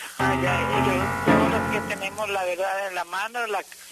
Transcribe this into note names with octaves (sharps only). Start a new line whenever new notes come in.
E2 C3
F1
E2 C3
F#1
F2 C#3 F3 A3
F#1